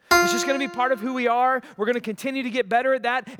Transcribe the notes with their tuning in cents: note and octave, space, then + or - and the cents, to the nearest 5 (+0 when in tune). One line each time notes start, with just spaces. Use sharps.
F4 -5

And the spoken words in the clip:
it's just going to be part of who we are. We're going to continue to get better at that.